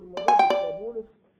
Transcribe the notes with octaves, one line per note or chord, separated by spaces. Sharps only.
D5
G#5
G5
D5